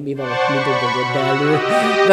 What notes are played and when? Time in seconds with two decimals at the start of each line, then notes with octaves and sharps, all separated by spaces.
0.15 C5 D5 F#5 A5 C#6
0.48 B5 C#6
1.04 F#4 F#5 E6
1.38 G4 D#5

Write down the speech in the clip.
mi van ott, mi dobogott belül, de